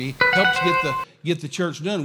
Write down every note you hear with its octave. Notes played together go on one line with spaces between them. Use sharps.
B4
F#5
F#5
C5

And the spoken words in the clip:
He helps get the get the church done.